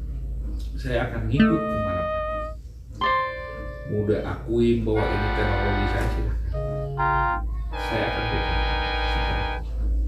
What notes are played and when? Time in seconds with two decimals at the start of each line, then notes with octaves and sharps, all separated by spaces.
1.40 A3 D#5
3.01 C5 D5 C6
4.97 F3 G3 F#5
6.54 C#3 D#5
6.98 F4 G5 A#5
7.73 D4 D#4 A#4 B4 G5 G#5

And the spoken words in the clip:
Saya akan ngikut ke mana Mudah akuin bahwa ini teknologi saya silahkan. Saya akan pegang.